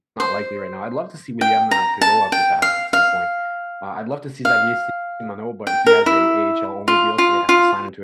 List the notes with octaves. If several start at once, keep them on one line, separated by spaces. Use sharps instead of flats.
C5
G5
A#5
A5
G5
F5
F5
F5
G5
A#4
E4
F4
F4
F4